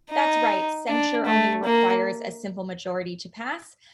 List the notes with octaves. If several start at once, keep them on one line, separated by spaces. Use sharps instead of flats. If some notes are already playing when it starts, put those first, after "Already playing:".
D#4
D4
A3
A#3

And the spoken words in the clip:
That's right. Censure only requires a simple majority to pass.